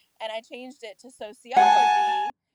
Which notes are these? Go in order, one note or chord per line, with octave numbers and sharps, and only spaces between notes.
F#5 G#5 A5